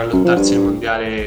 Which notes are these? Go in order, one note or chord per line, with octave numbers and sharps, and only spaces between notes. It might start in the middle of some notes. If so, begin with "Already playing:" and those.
F#2
F3
G2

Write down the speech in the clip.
a lottarsi il mondiale